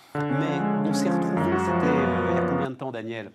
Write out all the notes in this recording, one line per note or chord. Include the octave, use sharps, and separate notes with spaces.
D3
C#4
F3
G#3
D3
C#4
F3
G#3
F#2
F#4
F3
B3
F#2
F#4
F3
B3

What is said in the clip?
mais on s'est retrouvé, c'était euh, il y a combien de temps, Daniel?